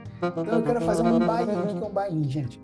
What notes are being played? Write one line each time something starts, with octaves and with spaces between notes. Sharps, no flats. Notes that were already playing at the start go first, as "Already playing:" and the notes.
F3
E3
E3
D3
E3
F3
E3
F3
E3
F3
E3
F3
G#3
F3
G#3
F3